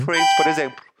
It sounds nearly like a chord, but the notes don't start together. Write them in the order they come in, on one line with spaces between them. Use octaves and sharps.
G6 B5 G5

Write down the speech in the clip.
Friends, por exemplo.